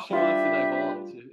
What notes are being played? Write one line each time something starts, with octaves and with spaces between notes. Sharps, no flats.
G3 D4 F4 G4 B4 E5